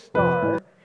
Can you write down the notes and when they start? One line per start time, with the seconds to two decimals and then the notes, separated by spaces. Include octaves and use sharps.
0.14 F2 C3 F3 B4
0.42 A2 E3